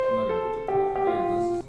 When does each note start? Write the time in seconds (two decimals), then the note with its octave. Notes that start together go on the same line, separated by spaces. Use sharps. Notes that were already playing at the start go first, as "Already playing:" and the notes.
Already playing: C5
0.29 A4
0.68 G4
0.96 G4
1.07 F4